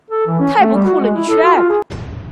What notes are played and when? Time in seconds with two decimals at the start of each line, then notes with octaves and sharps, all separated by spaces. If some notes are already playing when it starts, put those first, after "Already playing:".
0.11 A4
0.27 E3
0.40 C#4
0.60 A3
0.74 G3
0.85 F#4
1.00 G#3
1.14 E4
1.29 A4
1.43 F#4
1.56 F4
1.69 G#4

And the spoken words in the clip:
太不酷了，你缺爱吧。